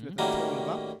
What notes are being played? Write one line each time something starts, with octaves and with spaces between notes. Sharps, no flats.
A2 D#3 G3 A#3 C#4 F#4